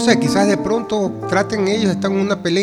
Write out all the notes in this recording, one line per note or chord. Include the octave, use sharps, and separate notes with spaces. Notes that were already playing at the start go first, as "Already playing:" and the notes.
Already playing: A#3
C3
D4
D#4
A3
G4
G4
A2
G4
F3
F3
G2
G2
F3
F3